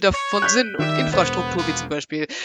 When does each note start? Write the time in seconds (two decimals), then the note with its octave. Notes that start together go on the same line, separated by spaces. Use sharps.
0.13 C#5
0.42 F#6 G6 B6
0.79 D#3 G3 E5
1.12 E1 B3 C5
1.57 F3 A#3 B3